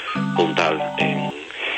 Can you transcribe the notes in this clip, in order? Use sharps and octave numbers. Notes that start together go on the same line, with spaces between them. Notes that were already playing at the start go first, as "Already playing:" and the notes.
D#6
D3 G3 C4 D6 F#6
G5 A#5
F#5 A5
D5 F#5
A5
D3 G3 C4 D#5 G5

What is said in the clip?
puntal en,